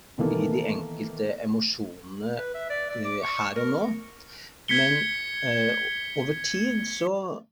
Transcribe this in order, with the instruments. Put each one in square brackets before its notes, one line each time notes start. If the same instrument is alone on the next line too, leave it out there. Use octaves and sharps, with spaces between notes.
[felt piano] B2 D#3 E3 A#3 A4
[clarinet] B4
E5
D5
D5
D6
C#6
A#4
[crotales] G#6 B6 C#7 G7